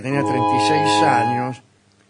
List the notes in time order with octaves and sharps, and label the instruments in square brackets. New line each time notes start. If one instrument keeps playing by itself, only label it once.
[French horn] G#2 [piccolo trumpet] G#5 [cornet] B5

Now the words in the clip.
tenía 36 años,